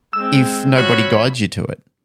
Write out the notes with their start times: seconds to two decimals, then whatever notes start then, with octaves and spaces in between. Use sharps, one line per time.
0.13 G#3 C4 E6
0.77 F3 F#4 C#5 B5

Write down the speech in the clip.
if nobody guides you to it.